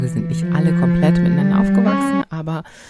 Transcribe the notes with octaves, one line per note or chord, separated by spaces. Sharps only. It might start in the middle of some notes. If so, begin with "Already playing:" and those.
Already playing: E3
F3
G3
C#4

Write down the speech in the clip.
Wir sind nicht alle komplett miteinander aufgewachsen, aber